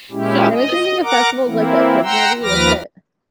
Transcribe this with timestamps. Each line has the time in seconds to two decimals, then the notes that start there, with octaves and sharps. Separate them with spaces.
0.11 A#2 G#3 C#4 E4 G4
0.51 D#5
1.03 A#4 F#5 A#5 D6
1.47 E3 A#3 C4 E4
2.03 F#5 G5 A#5 C6 E6
2.43 D#2 F3 B4 D6 F6 A#6